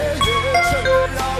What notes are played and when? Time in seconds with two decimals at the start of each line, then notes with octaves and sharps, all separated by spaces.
0.21 C#6
0.54 F5
0.85 C5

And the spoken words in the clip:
也成绕